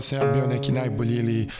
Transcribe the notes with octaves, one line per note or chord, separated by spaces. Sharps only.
C#3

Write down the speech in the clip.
sam ja bio neki najbolji ili